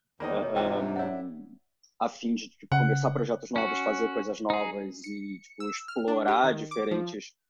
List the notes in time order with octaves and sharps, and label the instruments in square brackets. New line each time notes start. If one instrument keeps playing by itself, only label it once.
[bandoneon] E2 D#3 [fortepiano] A#3 D#4 [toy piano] C5 D5 B5
[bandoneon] B2 [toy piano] C#5 D#5
[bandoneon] G#2 C3 [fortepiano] E3 F4 F#4 [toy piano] G#4 G5
[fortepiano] D4 E4 [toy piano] C#5 F#5
[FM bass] C#3 [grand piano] F#5
[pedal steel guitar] C#4 F#4
D#4 G#4
[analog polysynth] C#7
E6
F6
D4
G4
D#3
D6
F3